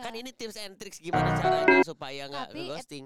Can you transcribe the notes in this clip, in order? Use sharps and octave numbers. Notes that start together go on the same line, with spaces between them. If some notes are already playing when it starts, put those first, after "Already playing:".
B1 D#3 F#5
F#4 E5 F#5
C#4 F#4